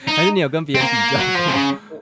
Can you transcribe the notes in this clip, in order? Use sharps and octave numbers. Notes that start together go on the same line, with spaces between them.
D#4
C4
A#3
F#3
F3
C3
C#3